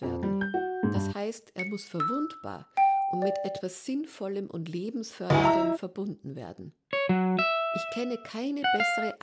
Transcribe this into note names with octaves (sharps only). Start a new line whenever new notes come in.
F2
G3
G6
F#4
G#2
G2
C#7
E6
G5
D5
D2 E4 B4 D#5 G#5
E5 A#5 E6
C#5
F#3
E5
F#5
F5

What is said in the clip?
werden. Das heißt, er muss verwundbar und mit etwas Sinnvollem und Lebensförderndem verbunden werden. Ich kenne keine bessere